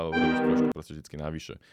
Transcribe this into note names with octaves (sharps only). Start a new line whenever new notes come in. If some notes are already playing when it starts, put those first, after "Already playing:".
D#3 G3 B3 G5